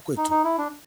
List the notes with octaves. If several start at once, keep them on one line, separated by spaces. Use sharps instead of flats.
D#4
D#4
E4
D4